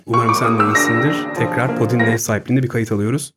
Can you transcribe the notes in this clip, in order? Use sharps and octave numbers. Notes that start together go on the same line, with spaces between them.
A#3 C#6
D6
A#3 D#6
E6
D4 A#6
D4
F3
A#3
A#3 A#6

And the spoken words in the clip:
Umarım sen de iyisindir. Tekrar Podi'nin ev sahipliğinde bir kayıt alıyoruz.